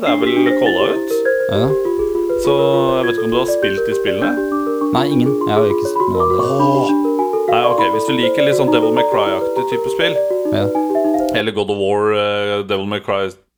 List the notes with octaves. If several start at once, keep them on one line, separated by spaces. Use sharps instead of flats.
D4 C7
G4
B6
D4
C5 A#6
E4 A6
G4
E4
A#4
C5 G#6
C5
G4
G4
F4
G#4
F4
B4
F4
A#4
F4
C#5
F4 G#6
A4
F4
D5
G4 G6
A#4
G4
D5
D4 G6
G4
D4 D6
A#4
D4 C#6
F4
D4
G#4
F4 C6
G#4
F4
C#5
B5
F#4 C6
A#4
D6
F#4
C#5 C#6
D4 B5
G4
D4
A#4
F#4 G#5
A4
F#4 F5
D5 C#6
C6
E4 B5
A4
E4
C5
D5
F#4
D#4 A#5
A4
D5 A#5
G4
E4
B4
G4 A#5
A#4
G4
D5
D5
F#4
D#4
B4
D#4 G#5
G4
E5
D#4
F5
C5